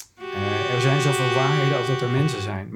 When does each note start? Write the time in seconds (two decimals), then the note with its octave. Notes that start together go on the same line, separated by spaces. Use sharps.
0.22 F#4 G4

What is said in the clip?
Eh, er zijn zoveel waarheden als dat er mensen zijn.